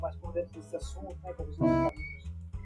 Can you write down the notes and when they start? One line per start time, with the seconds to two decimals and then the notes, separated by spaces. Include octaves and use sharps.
1.60 F#1 B3 D#4 E4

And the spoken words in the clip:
mais por dentro desse assunto, né? Como os nossos amigos